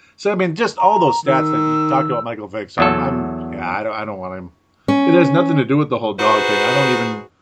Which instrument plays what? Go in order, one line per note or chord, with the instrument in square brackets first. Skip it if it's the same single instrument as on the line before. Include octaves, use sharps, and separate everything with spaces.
[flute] A#5
[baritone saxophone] D#3 [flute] E6
[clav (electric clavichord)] E2 F#3 A4
[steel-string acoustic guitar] C#4
[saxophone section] D#4 F#4 G#4 B4 C5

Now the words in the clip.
So I mean, just all those stats that you talked about Michael Vick. So I'm. I'm. Yeah. I don't. I don't want him. It has nothing to do with the whole dog thing. I don't even.